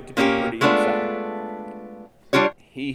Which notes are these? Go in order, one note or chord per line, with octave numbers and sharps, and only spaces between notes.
A#2 A#3 C#4 D4 G4
G#3 A3 B3 D4 F4
G3 D4 F4 G4 C#5